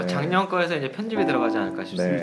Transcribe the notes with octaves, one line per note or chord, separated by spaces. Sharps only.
C#4 E4 G5 B5